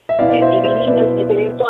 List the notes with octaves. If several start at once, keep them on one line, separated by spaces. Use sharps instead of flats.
E5
B2 B3 E4 D5 F5
D5
C5 E5
C5 E5
B2 B3 E4 B4 D5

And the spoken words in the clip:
eh, dividir el decreto